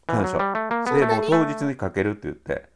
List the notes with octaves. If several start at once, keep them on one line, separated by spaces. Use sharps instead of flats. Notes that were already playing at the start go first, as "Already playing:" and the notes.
E3
F#3
G3
A3
A#3
B3
A3
A3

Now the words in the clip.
鑑賞そんなに？でもう当日にかけるって言って。